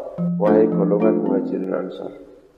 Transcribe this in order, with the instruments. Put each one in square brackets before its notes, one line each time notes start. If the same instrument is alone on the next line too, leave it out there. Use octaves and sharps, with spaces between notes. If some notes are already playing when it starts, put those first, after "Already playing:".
[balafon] F3
A3 D4 F4 A4
F3
A3 D4 F4 A4
C4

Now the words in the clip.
Wahai golongan muhajirin ansar.